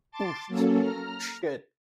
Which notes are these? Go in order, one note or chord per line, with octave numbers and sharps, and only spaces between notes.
A5 C6 D6 A6
F#3 A#3 C#4 A4
A#5 F6